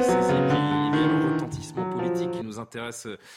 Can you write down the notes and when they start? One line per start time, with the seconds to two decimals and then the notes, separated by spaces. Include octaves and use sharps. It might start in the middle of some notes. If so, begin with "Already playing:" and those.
Already playing: B3 C4
0.08 F#3
0.29 C#3
0.50 D3
0.71 D3
0.93 D#3
1.06 E3
1.77 F#3
1.99 F3